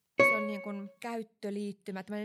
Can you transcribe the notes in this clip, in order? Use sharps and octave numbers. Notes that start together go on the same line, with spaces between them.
C#5